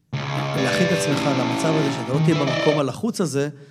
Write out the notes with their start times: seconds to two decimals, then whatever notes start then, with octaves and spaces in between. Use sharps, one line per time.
0.13 C#2
0.57 B4 D5
1.11 C#4 E4
2.14 D#3
2.32 E4 B4
2.47 D5 D#5